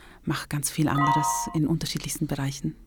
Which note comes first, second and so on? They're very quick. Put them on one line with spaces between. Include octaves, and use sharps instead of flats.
D#6 F5 C6 C#6 A#5